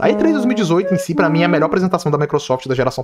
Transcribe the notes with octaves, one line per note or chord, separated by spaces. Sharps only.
G#3
C#5
D4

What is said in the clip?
A E3 2018 em si, pra mim, é a melhor apresentação da Microsoft da geração